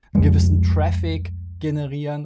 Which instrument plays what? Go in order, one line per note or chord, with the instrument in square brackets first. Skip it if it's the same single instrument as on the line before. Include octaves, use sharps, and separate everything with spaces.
[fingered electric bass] C2 F2 G#3